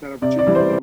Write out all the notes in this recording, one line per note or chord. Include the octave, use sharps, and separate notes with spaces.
C3 D5
D5
E3 G3
C5